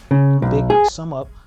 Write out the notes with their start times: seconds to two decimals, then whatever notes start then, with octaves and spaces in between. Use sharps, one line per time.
0.11 C#3
0.42 B1
0.70 G#4